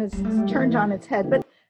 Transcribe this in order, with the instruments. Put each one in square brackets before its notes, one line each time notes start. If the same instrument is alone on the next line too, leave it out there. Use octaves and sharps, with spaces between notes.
[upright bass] G3
A3
G3
[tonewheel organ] E3 A#3 E4
D3 F3 A#3 E4 G4